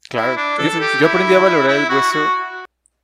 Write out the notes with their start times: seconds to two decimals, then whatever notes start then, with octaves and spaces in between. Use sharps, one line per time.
0.14 E4
0.37 D4
0.58 A4
0.80 G4
1.03 E4
1.68 E4
1.89 F#4
2.12 F#4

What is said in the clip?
Claro. Entonces- yo, aprendí a valorar el hueso.